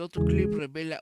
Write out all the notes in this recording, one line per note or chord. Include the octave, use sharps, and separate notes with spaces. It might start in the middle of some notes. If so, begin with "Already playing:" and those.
E2 C#3 E3 G#3 G#4